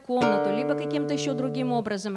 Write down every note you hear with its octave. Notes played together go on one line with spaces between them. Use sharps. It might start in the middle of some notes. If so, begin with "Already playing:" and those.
D3 A#4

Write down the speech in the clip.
комнату, либо каким-то еще другим образом